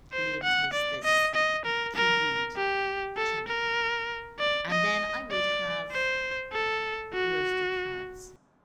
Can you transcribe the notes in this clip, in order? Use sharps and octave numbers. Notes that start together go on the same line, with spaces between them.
C5
F#5
D5
D#5
D#5
A#4
A#4
G4
A4
A#4
D5
D#5
D5
C5
A4
F#4